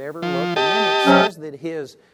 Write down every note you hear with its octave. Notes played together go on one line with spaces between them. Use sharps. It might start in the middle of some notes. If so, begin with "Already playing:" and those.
F3
G4 D#5 A5
C3 F#3 C#4